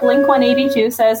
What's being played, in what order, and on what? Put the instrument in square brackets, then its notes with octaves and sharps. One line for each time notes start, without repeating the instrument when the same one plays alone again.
[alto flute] C#5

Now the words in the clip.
Blink 182 says